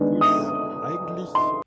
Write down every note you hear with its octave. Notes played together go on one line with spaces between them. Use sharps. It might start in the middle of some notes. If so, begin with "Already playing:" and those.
Already playing: D#3 G#3 B3 D4
D#6
C6